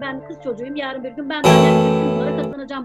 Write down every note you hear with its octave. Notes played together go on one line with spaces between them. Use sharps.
F#2 E3 A3 G5